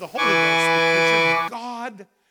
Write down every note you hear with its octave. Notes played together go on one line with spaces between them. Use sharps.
E3 B4 G#5 C#6 D6